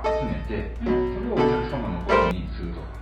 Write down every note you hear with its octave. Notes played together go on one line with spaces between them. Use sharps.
A4 D#5
B2 F#3
B2 D3 A4
G3 A3 G4 A#4 C5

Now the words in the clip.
集めてうん。それをお客様の声にするとか。